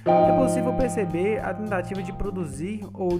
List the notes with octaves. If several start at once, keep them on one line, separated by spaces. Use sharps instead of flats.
F3 D#4 G5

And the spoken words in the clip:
é possível perceber a tentativa de produzir ou